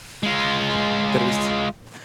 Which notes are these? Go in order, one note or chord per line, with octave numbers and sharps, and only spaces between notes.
G#3 F4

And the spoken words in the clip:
tervist